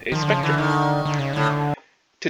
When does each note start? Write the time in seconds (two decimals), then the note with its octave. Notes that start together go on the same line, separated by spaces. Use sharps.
0.12 D#3 F3
0.22 D3
0.28 C#3 F3
0.43 D3 E3
0.58 D#3
1.05 D3
1.19 C#3
1.33 A2 D3